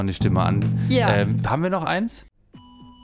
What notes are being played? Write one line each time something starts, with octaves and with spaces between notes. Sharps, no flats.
A#2 E3 G#3 A3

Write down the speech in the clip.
eine Stimme an. Ja. Ähm, haben wir noch eins?